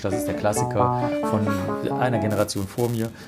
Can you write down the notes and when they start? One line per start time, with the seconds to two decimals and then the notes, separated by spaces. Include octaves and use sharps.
0.12 D4 F#4
0.34 A3 A4
0.56 B2 A4
0.79 B2
1.02 D4
1.12 D5
1.23 A3
1.47 C#4
1.68 G#3
1.91 C#3
2.14 E4 G#5
2.23 A5